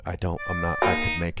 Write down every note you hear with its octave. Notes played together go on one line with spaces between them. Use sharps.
D5
A#3 D#4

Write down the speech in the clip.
I don't, I'm not, I could make